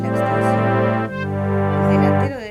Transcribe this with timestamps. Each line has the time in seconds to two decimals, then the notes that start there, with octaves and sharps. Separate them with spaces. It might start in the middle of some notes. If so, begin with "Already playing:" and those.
Already playing: A2 G3 C4
0.15 D5
0.45 D5
0.75 C5
1.04 G2 D3 G3 C5
1.65 D5
1.95 D5